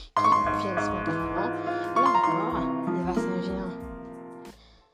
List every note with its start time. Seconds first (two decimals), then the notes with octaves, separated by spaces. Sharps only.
0.17 G#2 C6
0.24 C#6
0.32 C6
0.46 G#2
0.77 G#2
1.06 E3
1.36 F4
1.67 F4
1.96 F4 C#6
2.06 C6
2.15 A#5
2.24 E3 C6
2.57 C3
2.87 F3
3.17 A#3